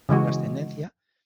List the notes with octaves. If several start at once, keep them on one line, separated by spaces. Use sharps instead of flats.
C#3 E3 G#3 F#4